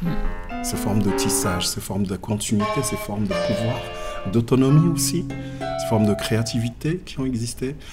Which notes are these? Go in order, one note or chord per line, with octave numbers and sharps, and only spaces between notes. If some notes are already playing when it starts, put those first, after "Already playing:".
G#3 C4
F2
B3 F5 E7
A3 B3
G2 C#4 G4 A#5
A#2 D3 G#4 C5 D#6 F6
G#3
F2 F3 D5
C3 F3 C#4
C4
E5 F#5 G5